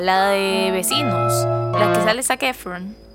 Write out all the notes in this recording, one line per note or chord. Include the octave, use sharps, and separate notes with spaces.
A4 A#5 F6
A3
A#2 E5 F5 G#5 E6
F3 D#5 C#6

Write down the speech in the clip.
La de Vecinos, la que sale Zac Efron.